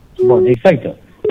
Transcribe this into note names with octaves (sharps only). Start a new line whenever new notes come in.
F#4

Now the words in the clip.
Supongo. Exacto.